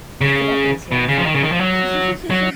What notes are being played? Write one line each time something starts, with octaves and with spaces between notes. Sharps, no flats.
C#3
B2
C#3
F3
D#3
C#3
D#3
F3
F#3
F#3